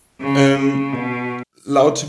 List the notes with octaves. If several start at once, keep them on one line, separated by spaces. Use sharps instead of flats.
C#3
C#3
B2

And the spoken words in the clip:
Ähm, laut